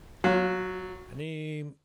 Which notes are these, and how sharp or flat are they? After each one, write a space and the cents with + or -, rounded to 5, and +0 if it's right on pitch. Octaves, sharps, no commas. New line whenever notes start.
F#3 +0 F4 +40